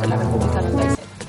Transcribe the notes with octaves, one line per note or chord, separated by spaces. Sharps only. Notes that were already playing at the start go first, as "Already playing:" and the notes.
Already playing: A2
B2
E2
E2
E2
C#4